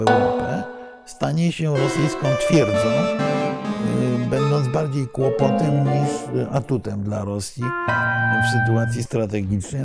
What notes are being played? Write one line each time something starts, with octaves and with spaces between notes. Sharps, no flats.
B3
E4 F#4 C5
D5
A3 D5 E6
D3 G3 C4
G#3
A4 D#6
A4 A#4 C#5
G#3 C4 A#4 B4 F5
D4 F5
F4 A#4 D5 F5 F#5
D4 A4
F4
A#2 D#5 G5 B5